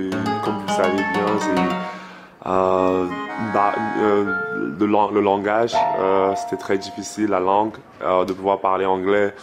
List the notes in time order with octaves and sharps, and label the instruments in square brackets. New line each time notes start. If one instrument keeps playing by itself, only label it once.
[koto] A2
G#4
G3
G#3
C#5
A4
F#3
G3
D#4
F#3
F5
[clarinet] C#4 [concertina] F#4 D#6
[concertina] G#3 D#5 C6
C#4 D#4 F#5
[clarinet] G#5
[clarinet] A4 [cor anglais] F5
[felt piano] E5 F5 A5 A#5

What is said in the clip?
comme vous le savez bien, c'est bah, le, langage, c'était très difficile, la langue, de pouvoir parler anglais.